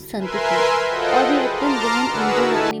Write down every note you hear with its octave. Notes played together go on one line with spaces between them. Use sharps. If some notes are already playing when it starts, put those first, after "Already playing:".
A#4 B4 E5 G#5 C6
F4 A4 C5 D#5 F#5 G5
G#4 B4
A5 A#5 C6 D6 F6
F#4 G#4 A#4 B4 F#5 E6
A3 D#4 E4 G#5 A5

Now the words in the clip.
संत थे और वे अत्यंत गहन अनुभव रखने